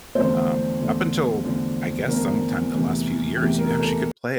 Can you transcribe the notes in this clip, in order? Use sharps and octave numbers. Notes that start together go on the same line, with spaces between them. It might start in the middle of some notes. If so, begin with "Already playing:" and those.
E2 D3 F3 A3 C5
E2 D3 F3 A3
E2 D3 F3 A3
E2 D3 F3 A3 A#4
E2 C3 E3 A3
E2 C3 E3 A3 G4
A#4
A4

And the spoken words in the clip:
Um, up until I guess sometime in the last few years, you actually could play